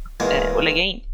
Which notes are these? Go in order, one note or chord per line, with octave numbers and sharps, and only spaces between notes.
E2 G#3 A#3